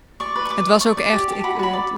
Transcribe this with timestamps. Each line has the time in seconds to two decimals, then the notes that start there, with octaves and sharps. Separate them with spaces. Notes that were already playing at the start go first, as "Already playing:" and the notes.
0.20 D5 C#6
0.36 B4
0.45 C#6
0.50 B4 D6
0.67 D5
0.81 D5 C#6
0.97 D5
1.12 G4
1.28 G4
1.33 A5
1.43 F#4 B5
1.59 F#4 B5
1.73 D5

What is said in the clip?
Het was ook echt, ik, eh,